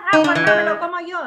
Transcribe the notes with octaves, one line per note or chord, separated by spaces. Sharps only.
D#4
D4
E3
G#3